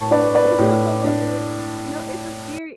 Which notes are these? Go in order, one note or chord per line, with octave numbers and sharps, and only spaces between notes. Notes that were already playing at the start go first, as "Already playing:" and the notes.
Already playing: A2 A5 C#6
D4 B4 D5
B4 D5
A2
D4